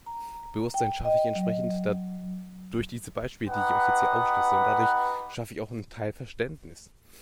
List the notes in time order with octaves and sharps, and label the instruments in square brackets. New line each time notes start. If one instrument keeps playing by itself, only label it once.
[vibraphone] A#5
G5
D#5
F#3
[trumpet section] B3 D#4 G4 B4 F#5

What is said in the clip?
Bewusstsein schaffe ich entsprechend da, durch diese Beispiele, die ich euch jetzt hier aufschlüsse und dadurch schaffe ich auch einen Teil Verständnis.